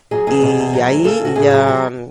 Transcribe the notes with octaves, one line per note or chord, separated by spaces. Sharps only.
F#3 G#4
E2 G#4
B2
E2
F#3
D2
C#3 A4
D2 F#4
A2 G#4
F#3
F#3